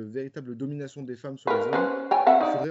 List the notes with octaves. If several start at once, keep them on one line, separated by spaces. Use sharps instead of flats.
A#4 B4
C#4 B4 C5
C#5 G5 G#5
C4 E5 F#5
D#4 D5